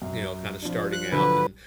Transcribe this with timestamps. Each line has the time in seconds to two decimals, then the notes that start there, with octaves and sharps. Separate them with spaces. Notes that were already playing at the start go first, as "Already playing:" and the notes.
0.02 F#2
0.62 F3 D4
0.93 F#6
1.12 D3 F3 F#3 B4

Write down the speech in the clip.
You know, kind of starting out, and